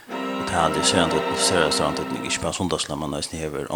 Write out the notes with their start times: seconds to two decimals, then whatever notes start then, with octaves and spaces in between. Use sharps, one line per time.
0.10 F3 G3 C4 A#4 E5 A#5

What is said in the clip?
Och det hade sent ut så så inte inte på söndagsskolan men nästan här över